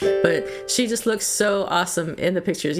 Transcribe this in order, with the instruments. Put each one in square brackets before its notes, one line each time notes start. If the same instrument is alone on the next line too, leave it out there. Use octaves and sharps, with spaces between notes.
[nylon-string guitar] G4 A4 C5 D5